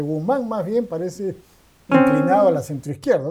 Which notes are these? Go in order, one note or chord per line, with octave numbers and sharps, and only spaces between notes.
C4 C#4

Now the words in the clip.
Guzmán más bien parece inclinado a la centroizquierda,